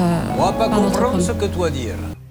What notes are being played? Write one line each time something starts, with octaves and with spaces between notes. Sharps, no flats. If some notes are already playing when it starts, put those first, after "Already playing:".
Already playing: A1 B5
A1 A5
F#5
B1 G#5
C#5
B2 C#5
B4
F1 C#5
F1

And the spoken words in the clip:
euh, On va pas par comprendre ce que toi dire.